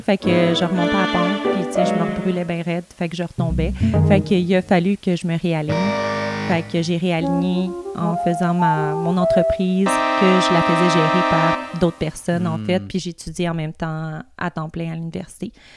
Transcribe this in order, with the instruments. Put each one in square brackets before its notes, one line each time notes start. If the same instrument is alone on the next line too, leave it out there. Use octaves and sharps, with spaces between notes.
[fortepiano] G#2 [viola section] B3 E4 C#5
[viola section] A3 D4 D5
[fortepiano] B3 G4
[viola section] F#3 G#3 [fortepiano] D5 D#5 F5
[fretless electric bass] C3
B1
F#2 B2 A3
[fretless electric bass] F#2 [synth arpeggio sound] D#3 G#3
[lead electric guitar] G#2 A#4 [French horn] D5
[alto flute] C#4
F4
F4
G4
G#3
F5
A5
G4
E5
[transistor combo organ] C4 D#4 D5 E5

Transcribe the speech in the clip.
Fait que je remontais à la pente, puis tu sais, je me rebrûlais bien raide, fait que je retombais. Fait qu'il a fallu que je me réaligne. Fait que j'ai réaligné en faisant ma, mon entreprise, que je la faisais gérer par d'autres personnes, en fait, puis j'étudiais en même temps à temps plein à l'université.